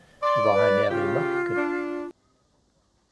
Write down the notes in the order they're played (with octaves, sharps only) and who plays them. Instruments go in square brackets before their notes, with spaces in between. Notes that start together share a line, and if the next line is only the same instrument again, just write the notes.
[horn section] D5 [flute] C6
[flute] B4
[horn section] C#3 G4 [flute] F4
[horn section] D4